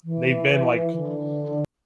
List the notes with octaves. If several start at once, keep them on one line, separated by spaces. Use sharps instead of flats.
E3
D3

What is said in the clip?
they've been like